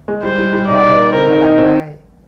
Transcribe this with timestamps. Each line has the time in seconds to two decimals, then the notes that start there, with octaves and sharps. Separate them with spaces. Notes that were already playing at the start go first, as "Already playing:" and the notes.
0.08 G#3
0.23 G3 C5
0.38 G3
0.53 G3
0.67 D#4 D5
0.83 D#4
0.98 D#4
1.13 C4 A#4
1.27 D#3
1.43 D#4
1.58 C4